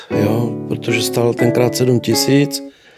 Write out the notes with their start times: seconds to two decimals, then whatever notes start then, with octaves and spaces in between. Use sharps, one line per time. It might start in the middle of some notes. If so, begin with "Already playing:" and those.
0.11 A2 D3 F#4 B4
0.88 C4 F#4
1.39 D3 D4 E4 B6
2.12 C#4 G#4